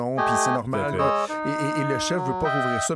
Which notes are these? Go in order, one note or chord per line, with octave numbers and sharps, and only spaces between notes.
A3 G4 D#5 G#5
E4
G#3 C#5 D#5 E6
D#4
F#3
D#5 E5 G5